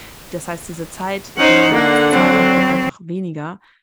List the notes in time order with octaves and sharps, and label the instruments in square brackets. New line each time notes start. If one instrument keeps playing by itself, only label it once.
[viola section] C#4 D#4 [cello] C5 F#5
[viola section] D3 F#5 [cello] A#3
[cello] F#3 C4